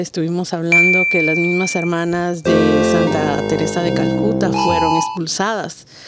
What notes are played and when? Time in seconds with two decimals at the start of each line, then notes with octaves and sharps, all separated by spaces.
0.72 D7
2.45 F2 A3 G4 C5
3.07 G#1 D#4
3.83 C2
4.54 G#5 A5 B5